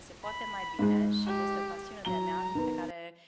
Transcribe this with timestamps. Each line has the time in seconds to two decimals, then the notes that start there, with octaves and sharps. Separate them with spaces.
0.24 B5
0.79 G#2 G#3
1.26 G4
2.05 F#3 A#5 G7
2.55 D#3 B3